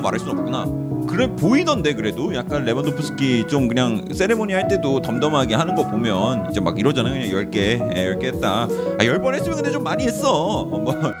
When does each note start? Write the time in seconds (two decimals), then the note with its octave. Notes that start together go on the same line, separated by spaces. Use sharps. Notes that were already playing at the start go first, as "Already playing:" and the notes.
Already playing: A#1
0.11 F#3
0.31 C#4
0.38 F#1 D#4
0.65 C#3
0.91 B1
1.17 F#3
1.44 F#1 E4
1.70 E3
1.97 E2
2.24 F#3
2.50 F#1 D#4
2.76 C#3 B4
3.03 G#1
3.29 E3
3.56 A#1 C#5
3.83 F#3
4.09 D#2
4.36 F#3
4.54 F#5
4.62 A#1 E5
4.89 E3
5.15 G#1
5.41 D#3
5.68 C#2 F#5
5.94 F#3
6.21 E1 E5
6.48 D#3
6.74 A#1
7.01 F#3
7.27 D#2
7.54 F#3
7.80 A#1 D#5
7.98 C#5
8.06 F#3
8.16 A#4
8.33 E2
8.60 F#3
8.68 A#4
8.77 B4
8.86 E2 C#5
9.12 F#3 D#5
9.39 E1 C#5
9.58 A#4
9.66 D#3 B4
9.92 C#2 D#5
10.19 E3 C#5
10.45 F#1 D#4
10.59 E4
10.72 E3 D#4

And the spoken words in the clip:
말할 수는 없구나. 그래 보이던데 그래도? 약간 레반도프스키 좀 그냥 세레모니 할 때도 덤덤하게 하는 거 보면 이제 막 이러잖아요. 그냥 10개 예, 10개 했다. 아 10번 했으면 근데 좀 많이 했어. 뭐